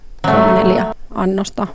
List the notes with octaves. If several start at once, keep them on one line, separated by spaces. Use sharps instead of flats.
F#3 A3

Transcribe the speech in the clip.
kolme neljä annosta.